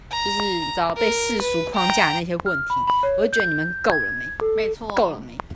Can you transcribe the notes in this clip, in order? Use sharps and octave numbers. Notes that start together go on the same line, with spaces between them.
A#5
A#4
B4
G5 A#5
F6
B5
B5
C#5
G6
G#6
A4